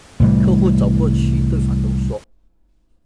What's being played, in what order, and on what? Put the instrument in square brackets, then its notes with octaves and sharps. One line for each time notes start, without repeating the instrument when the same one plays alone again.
[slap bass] C2 A2 E3 G3